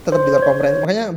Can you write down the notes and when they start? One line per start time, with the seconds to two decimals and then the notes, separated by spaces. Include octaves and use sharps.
0.12 C5
0.42 C#5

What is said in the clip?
tetap di luar komprehensi makanya